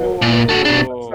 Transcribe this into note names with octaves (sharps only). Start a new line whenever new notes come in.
A#2
F#4 A4
B2 D4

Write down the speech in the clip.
O...